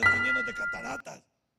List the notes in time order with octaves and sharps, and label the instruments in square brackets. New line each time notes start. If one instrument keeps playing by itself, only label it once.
[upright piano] F6 B6